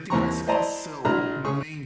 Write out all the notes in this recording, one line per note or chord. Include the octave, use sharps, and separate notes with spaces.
D#2 E3 C4 A#5 C#6
E4 C5 D5 D#5 A5 A#5
A#1 D4 E4 F#4 A#5 F6
C#3 G#4 C#6